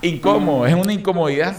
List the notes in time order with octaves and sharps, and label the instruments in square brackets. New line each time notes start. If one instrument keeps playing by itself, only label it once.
[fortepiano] D3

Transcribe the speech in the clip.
Incómodo, es una incomodidad.